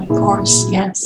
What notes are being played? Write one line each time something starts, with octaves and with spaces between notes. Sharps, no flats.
A#2 E4 G#4
A#2
A#2
F#3